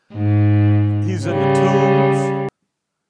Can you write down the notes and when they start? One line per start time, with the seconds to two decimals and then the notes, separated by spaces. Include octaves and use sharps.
0.13 G#2
1.24 C#3 G3